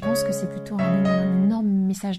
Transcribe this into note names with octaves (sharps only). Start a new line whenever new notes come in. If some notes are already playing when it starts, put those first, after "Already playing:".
C#3 G#3 C#4 C#5
C#3 G#3 C#4 E5
D#5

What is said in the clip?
pense que c'est plutôt un, un énorme message